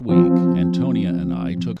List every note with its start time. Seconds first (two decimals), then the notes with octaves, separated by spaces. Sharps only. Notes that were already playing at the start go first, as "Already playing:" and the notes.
0.09 F3 C4